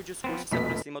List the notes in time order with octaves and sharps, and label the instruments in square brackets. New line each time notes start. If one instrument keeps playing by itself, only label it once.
[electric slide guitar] F3 B3 C4
[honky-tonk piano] F1 A#1 B6 [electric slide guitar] B2